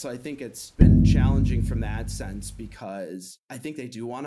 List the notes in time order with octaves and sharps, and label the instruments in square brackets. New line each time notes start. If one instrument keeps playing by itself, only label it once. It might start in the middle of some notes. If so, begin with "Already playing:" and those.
[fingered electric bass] G1 E2 G#2